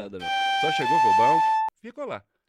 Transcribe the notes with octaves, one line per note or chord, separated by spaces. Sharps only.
G5
A5